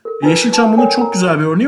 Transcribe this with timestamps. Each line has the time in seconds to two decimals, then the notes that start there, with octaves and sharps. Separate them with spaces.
0.05 A4 A#4
0.22 D4 D#4 F4 A#4 B4
0.53 A#4 A5
0.78 A4 A#4 C#5 D5 G5 G#5
0.99 A#4 A#5